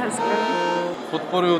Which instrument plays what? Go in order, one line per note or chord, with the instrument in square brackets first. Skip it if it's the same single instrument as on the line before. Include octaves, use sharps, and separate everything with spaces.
[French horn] A#3 [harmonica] D#4 A4 A#4
[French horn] F3